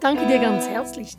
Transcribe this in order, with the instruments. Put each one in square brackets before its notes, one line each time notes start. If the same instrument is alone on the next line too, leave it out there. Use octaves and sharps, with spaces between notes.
[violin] B3 E4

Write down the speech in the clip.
danke dir ganz herzlich,